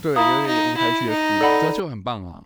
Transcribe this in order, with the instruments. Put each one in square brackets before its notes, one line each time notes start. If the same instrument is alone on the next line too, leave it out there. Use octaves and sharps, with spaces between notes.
[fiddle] E4 [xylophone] F5 A#5 D#6
[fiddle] D#4
E4
D#4
[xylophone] A4 D5 F#5 B5